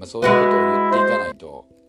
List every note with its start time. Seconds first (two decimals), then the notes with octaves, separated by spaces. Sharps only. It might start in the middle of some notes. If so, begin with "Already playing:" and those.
0.22 G#3 E4 F#4 B4
0.92 C5